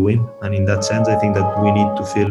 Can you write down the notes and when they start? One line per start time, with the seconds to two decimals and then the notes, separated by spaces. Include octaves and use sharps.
0.17 C#5
0.76 A4 D#5
1.00 G#5
1.36 G#4 B4 D#5
1.56 C#4 G#5